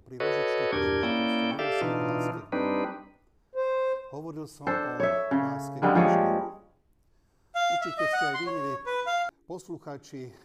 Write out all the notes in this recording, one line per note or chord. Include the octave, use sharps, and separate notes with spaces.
F#4 A4 B4 C#5 D#5
E2 G2 D4 G4 A#4 G#6
A#3 C#4 E4 D5 G5
G4 A4 D5 E5 F5
B2 E3 D4 D#4 F4
G3 C4 D4 D#4 B4
C5
D4 A4 C5
C#5 E5
C#3
D3 G3 G#3 A#3
F3 G3 G#3 C#5
F5
E5
D#5
F#5
C6
C#5
B4
F5